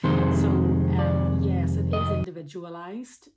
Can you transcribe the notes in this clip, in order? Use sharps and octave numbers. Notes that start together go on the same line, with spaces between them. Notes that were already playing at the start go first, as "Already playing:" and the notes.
F2 C3 D#3 G#3 C5
D5
D#5